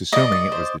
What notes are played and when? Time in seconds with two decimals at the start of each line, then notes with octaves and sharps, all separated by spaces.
0.12 D5 D#5
0.32 D5
0.52 C5